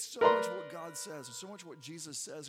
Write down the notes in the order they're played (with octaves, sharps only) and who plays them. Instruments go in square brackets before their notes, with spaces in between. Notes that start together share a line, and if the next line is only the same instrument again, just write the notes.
[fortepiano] A#4 B4 D5 A#5 C6